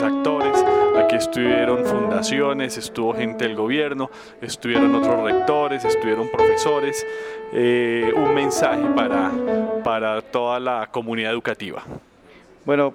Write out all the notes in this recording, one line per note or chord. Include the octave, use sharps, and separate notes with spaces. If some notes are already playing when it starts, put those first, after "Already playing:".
Already playing: C#4
G#4
F#4
G#4
G#4
E4
D4
E4
B3
G#3
A3
A3
C#4
E4
F#4
A4
A4
A4
G#4
A4
G#4
F#4
E4
D4
C#4
B3
C#4
B3
A3
A3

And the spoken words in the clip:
actores, aquí estuvieron fundaciones, estuvo gente del gobierno, estuvieron otros rectores, estuvieron profesores, eh, un mensaje para, para toda la comunidad educativa. Bueno,